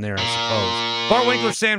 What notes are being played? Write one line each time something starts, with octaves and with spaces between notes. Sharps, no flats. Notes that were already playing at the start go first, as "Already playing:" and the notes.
A#2